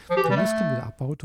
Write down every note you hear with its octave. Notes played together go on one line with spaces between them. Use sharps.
F3
G4
E3
G3
A3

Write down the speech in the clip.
die Muskeln wieder abbaut.